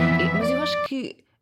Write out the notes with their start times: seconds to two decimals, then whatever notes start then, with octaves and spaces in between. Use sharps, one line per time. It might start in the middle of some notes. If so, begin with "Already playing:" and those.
Already playing: F2 E3 B3 E5
0.42 D5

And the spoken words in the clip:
É, mas eu acho que